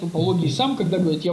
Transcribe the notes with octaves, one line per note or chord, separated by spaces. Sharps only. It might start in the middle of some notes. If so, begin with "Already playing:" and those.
A#2
C3
D#3
F3